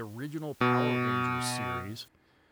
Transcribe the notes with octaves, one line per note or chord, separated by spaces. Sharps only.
B2